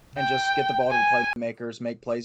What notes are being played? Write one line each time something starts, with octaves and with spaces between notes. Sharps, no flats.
G5
G#5